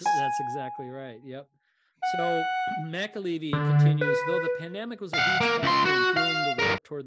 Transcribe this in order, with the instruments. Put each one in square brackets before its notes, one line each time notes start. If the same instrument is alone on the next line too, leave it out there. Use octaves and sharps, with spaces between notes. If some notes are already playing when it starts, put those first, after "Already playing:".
[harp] G#5
[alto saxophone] F#5
[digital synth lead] D3
B4
[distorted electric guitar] F5 F#5
A#3
C#2 C6
F#4
F5
G2 A#4